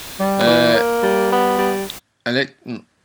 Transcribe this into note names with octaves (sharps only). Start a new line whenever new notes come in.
G3
E3
A#3
G3
B3
G3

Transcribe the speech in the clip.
Alec, hmm.